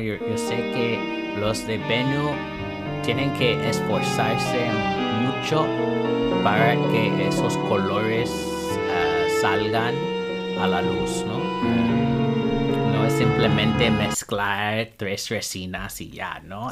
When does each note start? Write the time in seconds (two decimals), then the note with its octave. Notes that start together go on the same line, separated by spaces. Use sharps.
0.20 A#3 D#4
0.47 G3
0.73 G3
1.00 E3
1.27 G3
1.52 B3
1.79 D3 D4
2.07 D#2
2.32 G3 D#4
2.59 G2
2.86 D3 F4
3.12 G2
3.39 D2 A4
3.66 F#3
3.92 C3 G#4
4.18 C3
4.45 D#4 G4
4.72 G3
4.98 B3 G#4
5.24 B2
5.51 E4 A4
5.77 A#3
6.04 C#4 A#4
6.31 F#3
6.57 D3 B4
6.84 F#3
7.11 E4
7.37 F#3
7.63 G3 B4
7.91 E3
8.17 D#2 B4
8.44 E3
8.69 G2 A4
8.96 E3
9.23 E3
9.50 E3
9.76 F#3 A#4
10.02 F#3
10.29 F#3
10.56 F#3
10.83 C2
11.09 F3
11.35 F3 B4
11.62 A#2
11.88 C#3 A#4
12.16 A3
12.42 C#3
12.69 C#3
12.95 E3 A4
13.22 D2
13.48 D2 G#4
13.74 D2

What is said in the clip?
Yo, sé que los de Benu tienen que esforzarse mucho para que esos colores ah, salgan a la luz, ¿no? Em, no es simplemente mezclar tres resinas y ya, ¿no?